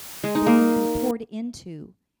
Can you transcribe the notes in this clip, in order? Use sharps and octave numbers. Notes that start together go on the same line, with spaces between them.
G#3
D#4
A#3